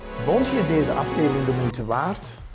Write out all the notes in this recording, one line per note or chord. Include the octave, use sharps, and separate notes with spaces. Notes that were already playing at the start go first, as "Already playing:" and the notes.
Already playing: C#3 F#3 A3 C4 B4 C#5
A#2 F#3 B3 F#4 G#4
G2 E3 A3 C4 F4 G4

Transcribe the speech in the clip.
Vond je deze aflevering de moeite waard?